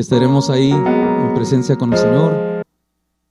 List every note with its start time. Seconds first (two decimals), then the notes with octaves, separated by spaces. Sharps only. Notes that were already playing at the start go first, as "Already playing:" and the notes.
0.11 A#3 C#4
0.71 F#3 A#3
0.86 G#3 B3
1.02 F#3 A#3
1.92 F3 G#3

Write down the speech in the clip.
estaremos ahí en presencia con el Señor.